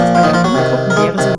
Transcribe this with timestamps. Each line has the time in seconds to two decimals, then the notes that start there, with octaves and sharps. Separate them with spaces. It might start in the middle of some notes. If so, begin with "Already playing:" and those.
Already playing: A#2 F3
0.15 F4
0.23 D#3 D#4
0.34 F3 F4
0.44 F#3 F#4
0.55 C3 D#3
0.90 A#4
0.96 G#3 G#4
1.18 C3 D#3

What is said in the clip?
was bei der Blutgruppenlehre so